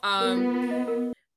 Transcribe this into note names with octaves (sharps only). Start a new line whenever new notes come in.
B3 A#4
F4
F4
D#5
A#4